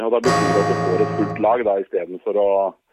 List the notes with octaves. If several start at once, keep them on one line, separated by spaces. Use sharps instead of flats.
A1 F2 C#3 D#4